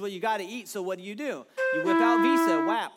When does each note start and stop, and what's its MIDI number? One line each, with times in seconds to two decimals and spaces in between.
1.57 1.83 72
1.85 2.72 64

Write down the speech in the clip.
Well, you got to eat. So what do you do? You whip out Visa, WAP.